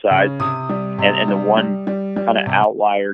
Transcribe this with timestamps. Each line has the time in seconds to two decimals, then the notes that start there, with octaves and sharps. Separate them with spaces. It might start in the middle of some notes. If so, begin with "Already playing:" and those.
0.11 C#3
0.40 C3 D#6
0.69 G3
0.98 C3
1.28 G3
1.57 G3
1.87 G3
2.16 G3
2.46 C3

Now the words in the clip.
size, and and the one kind of outlier